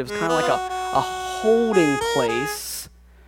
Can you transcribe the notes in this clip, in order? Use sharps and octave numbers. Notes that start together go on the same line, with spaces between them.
G#3
B3
F4
F#4
F#4
G#4
A#4
G#4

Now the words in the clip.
it was kind of like a, a holding place,